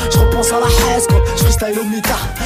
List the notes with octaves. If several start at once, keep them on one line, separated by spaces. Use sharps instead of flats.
A#4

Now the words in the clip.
Je repense à la haise quand je freestyle au mitard.